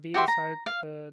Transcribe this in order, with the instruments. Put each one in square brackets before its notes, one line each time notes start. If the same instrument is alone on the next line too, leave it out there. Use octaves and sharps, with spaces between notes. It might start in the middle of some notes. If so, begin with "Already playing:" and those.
[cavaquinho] F#4 G4 E5 C6
A#5
F5